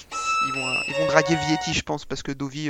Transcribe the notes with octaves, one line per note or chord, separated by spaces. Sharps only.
E6
E7 F7
C#5 A#5
F#5 A#5